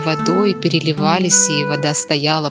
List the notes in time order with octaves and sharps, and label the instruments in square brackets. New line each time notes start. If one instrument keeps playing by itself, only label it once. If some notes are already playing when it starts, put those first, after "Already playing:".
Already playing: [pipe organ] A4
[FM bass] A3
B3
D3
C#3
G3
[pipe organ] B4